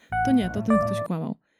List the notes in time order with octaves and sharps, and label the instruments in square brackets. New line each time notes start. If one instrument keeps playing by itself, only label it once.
[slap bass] A1 [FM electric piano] F#5
[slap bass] A2 A3
A1
A2 A3
[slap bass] A1 [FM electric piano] D5
[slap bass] A2 A3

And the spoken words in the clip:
To nie, to ten ktoś kłamał.